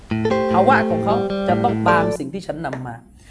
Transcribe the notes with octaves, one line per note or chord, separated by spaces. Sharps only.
A2
A4
A3 G4 C5
A2
A3
A2
G3
G3
A2
A2
G3 A4 D5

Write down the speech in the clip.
ภาวะของเขาจะต้องตามสิ่งที่ฉันนำมา